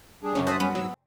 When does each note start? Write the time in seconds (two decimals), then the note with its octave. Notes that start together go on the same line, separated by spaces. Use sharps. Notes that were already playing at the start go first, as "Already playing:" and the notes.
0.23 G3 D4 G#4
0.35 C#3 C#4
0.47 F#4 C5 E5 A5 D#6
0.60 G3 B3 C#4
0.75 G#2 F#3 E6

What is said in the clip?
um